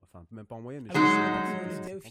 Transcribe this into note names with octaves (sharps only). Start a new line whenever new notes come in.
F#3 G#3 D#4